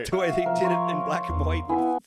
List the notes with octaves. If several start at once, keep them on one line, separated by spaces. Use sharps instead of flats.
F#4 E5 F5
F3 A#4
C5 C#5 A#5
E2
B3 E4 G#5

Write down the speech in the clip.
it the way they did it in black and white with